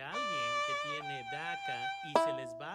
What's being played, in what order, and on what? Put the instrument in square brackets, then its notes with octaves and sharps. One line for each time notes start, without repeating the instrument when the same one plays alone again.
[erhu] D5
G5
[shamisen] E4